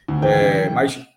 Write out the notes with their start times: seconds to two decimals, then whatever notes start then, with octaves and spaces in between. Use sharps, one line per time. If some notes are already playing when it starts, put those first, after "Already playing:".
0.08 D2
0.22 E3 G5
0.37 C#3